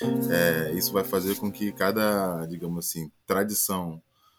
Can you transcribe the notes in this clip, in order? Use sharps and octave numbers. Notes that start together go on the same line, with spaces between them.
C3 A#3